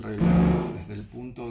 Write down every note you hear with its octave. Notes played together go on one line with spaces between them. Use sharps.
D2 F3
D2